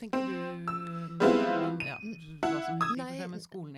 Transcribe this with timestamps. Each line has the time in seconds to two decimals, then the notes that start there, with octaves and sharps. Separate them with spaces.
0.13 C4
0.68 E6
1.20 G3 G#3 B3 C4 E4 F4
1.80 D#7
2.43 E4 F#5
2.81 D#6 E6 G#6